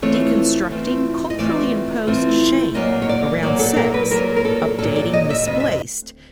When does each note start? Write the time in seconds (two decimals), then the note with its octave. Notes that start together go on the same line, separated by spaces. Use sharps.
0.02 E3 A3 C4 F4 C#5
0.71 E3 A3 C4 F4
1.30 D#5
1.39 E3 A3 C4 F4 D5
2.07 E3 A3 C4 F4
2.74 A#2 F#3 A#3 D#5
3.02 C#5
3.09 D5
3.43 A#2 F#3 A#3 D5
3.59 A4
3.76 A#4
3.94 B4
4.11 A#2 F#3 A#3 A#4
4.36 A#4
4.45 A4
4.79 A#2 F#3 A#3 A4
4.96 D5
5.13 D#5
5.30 E5
5.46 F2 C3 D#5
5.60 E5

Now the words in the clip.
deconstructing culturally imposed shame around sex, updating misplaced,